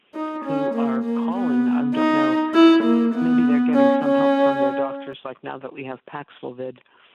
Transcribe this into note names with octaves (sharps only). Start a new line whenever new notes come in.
D#4
C#4
A#3
A#3
B3
D#4
E4
A#3
B3
C#4
C#4